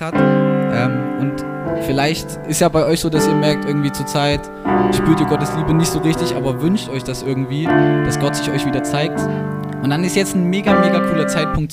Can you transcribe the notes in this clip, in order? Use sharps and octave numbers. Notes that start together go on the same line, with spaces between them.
D3 G3 C4
E3 A3 E4 B4
G3 D4 A4
C2 B2 G3 D4 F4
B2 B3 F4
D3 A3 D4 F4
G2 D3 A3 D4
G3 C4 G4 D5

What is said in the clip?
hat. Ähm, und vielleicht ist ja bei euch so, dass ihr merkt, irgendwie zur Zeit, spürt ihr Gottes Liebe nicht so richtig, aber wünscht euch das irgendwie, dass Gott sich euch wieder zeigt. Und dann ist jetzt ein mega, mega cooler Zeitpunkt